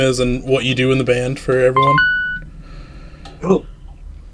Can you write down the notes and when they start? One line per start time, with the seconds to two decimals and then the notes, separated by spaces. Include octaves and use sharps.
1.76 C6
1.87 C6
1.98 F#6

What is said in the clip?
is and what you do in the band for everyone. cool.